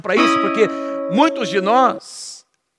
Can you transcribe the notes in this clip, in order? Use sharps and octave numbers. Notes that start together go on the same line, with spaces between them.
C#4 E4 D#5 D#6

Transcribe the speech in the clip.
para isso, porque muitos de nós